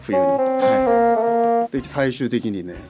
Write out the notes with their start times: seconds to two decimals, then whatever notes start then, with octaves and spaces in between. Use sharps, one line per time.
0.13 C#4
0.38 C4
0.62 C4
0.87 A#3
1.16 A3
1.23 A#3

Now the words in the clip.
冬に。はい。で最終的にね